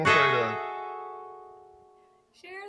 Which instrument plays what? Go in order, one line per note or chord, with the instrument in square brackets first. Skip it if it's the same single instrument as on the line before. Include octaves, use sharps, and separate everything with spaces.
[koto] F#4 G#4 A4 D#5 E5